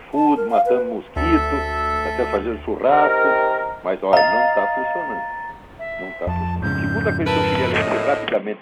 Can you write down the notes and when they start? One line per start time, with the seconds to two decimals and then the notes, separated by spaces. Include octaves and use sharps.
0.14 A5
0.37 A#4
0.50 F5
0.66 B4
1.16 D2 A4 E5
2.91 C3 D#3 A#4
4.13 D#5 F5 A#5 A6
5.79 E5
6.27 F2 A5
6.62 F2 G#2 C#3 G6
7.26 E4 A#4 B4 A5
7.73 A2 D#5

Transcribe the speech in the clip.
food, matando mosquito, tá certo? fazendo churrasco. Mas, olha, não está funcionando. Não está funcionando. Segunda coisa que eu queria ler aqui rapidamente